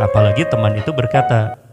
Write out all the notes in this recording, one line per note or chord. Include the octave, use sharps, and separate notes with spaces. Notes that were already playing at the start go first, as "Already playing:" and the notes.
Already playing: C5 C#5
D#5
F#5